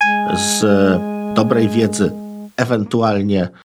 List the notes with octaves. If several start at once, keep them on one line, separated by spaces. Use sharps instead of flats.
G#3 G#5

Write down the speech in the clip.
z dobrej wiedzy, ewentualnie